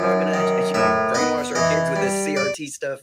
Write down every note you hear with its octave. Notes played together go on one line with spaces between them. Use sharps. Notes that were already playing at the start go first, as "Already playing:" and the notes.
Already playing: F#2 D#3
D#3
A2 E5
B3 D#5
E3 D#5
G3
D5